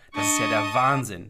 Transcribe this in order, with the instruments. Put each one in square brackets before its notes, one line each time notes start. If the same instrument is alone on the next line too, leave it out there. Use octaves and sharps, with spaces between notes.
[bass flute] D4 [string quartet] D#5 A5 D#6 [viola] C#6